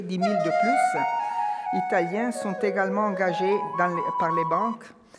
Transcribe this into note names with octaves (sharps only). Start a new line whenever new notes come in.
F5
D#5
D#5
F5
F#5
A#5
G#5
A#5
G#5
G#5
F#5
D#5
C#5
B4
B4
D#5
C#5
G#5
B5
C#6
C#6
B5
B5
C#6
C#6
B5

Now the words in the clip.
10 000 de plus, italiens, sont également engagés par les banques